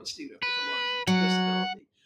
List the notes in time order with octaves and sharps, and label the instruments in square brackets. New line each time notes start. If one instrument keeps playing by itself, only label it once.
[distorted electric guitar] B4
[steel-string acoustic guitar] F#3 [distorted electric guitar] F#5